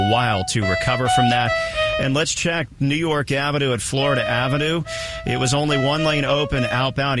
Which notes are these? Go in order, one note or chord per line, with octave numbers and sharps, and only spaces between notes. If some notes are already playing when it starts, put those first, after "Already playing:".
Already playing: F#5
E5
F#5
E5
D#5
D#5
E5
F#5
E5
D#5
C#5
D#5